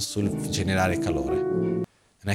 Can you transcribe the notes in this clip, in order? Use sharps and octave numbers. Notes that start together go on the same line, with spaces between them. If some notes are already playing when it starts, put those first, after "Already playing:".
Already playing: D4
D2 C3 D#3 G#3
E4
F4
F#4
A#1 A2 F3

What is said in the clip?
sul generare calore. Non